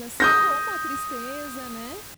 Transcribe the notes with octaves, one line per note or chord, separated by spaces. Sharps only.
D#6 G6 A#6